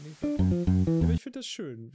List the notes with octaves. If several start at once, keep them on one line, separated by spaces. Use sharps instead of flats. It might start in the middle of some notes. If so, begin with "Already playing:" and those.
D4
F#2
F3
F#2
E3
E2